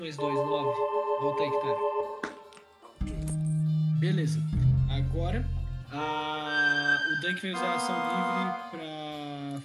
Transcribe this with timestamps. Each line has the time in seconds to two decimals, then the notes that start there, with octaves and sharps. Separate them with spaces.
0.18 G#4 D5 A5 C6
3.01 D#3
4.53 E1 C3
5.97 A#4
6.47 G6
7.54 A#3 B3 F5 C6 D#6